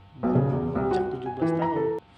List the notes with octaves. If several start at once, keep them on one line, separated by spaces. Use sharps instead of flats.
B1
C#3
E2
C2
F#4
G#5
E3
A#5
A4